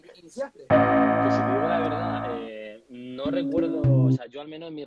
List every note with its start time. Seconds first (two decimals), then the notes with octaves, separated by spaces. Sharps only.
0.70 A1 D#5
3.26 C#4
3.58 E4
3.84 C3